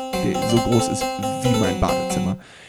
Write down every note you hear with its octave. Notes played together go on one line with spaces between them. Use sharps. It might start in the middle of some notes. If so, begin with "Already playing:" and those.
Already playing: C4
F#3 C5
C4
C5
D5
C4 C5
A4
C4
C4 C5
C4
C4 B4
A4
B4
F#3
C4 C5
F#3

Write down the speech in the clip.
der so groß ist wie mein Badezimmer.